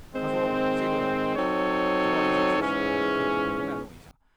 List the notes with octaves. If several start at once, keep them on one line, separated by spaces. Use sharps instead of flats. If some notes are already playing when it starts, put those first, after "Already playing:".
D#3 G#3 C4
F#3 C4 D#4 A4 C#5
G#2 E3 G#3 C#4 G#4